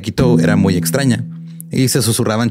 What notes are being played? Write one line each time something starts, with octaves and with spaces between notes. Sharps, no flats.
E3 B3